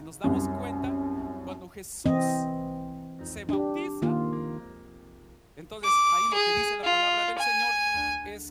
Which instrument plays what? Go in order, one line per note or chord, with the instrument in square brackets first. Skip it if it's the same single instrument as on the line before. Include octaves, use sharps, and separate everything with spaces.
[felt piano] C2 F#2
[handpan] E3 C4 D#5
D4 G4
D#3 A#3 F4
[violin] D6
G#4
F4
G#5